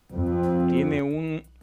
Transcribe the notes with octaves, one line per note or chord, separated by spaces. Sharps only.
F2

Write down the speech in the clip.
Tiene un